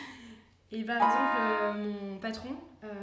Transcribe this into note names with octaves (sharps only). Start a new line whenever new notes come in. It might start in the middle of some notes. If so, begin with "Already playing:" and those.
D#4 F4 G#5 B5